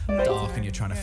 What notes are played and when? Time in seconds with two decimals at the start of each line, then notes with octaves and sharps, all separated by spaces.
0.09 D5
0.19 C5
0.29 G4